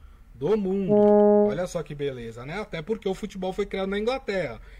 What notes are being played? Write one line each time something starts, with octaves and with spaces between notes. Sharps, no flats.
G#3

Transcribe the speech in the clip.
Do mundo. Olha só que beleza, né? Até porque o futebol foi criado na Inglaterra.